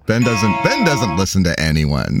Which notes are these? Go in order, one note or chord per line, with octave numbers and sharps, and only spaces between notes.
C#4 E4 F5 A#5 D#7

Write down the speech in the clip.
Ben doesn't. Ben doesn't listen to anyone.